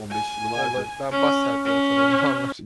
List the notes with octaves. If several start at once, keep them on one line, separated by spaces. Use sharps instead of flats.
G#5
C#4
C#4